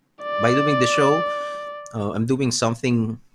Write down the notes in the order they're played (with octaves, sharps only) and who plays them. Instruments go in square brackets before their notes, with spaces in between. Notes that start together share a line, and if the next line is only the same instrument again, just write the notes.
[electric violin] D5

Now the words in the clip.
by doing the show uh, I'm doing something